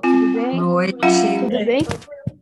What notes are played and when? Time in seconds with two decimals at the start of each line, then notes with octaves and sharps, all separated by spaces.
0.03 C4 F4 G#5
1.03 F#3 C#4 F4 F5 F#5 B5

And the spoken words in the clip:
Tudo bem? Noite. Tudo bem?